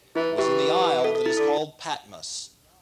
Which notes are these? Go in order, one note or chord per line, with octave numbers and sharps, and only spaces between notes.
E3 E4
E3 G4
A4
A4
E4
D3 A4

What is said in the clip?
was in the isle that is called Patmos,